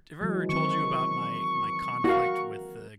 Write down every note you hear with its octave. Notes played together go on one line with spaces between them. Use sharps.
E3 F#3 G#3
D#3 C4 C#6
F#4 A#4 F5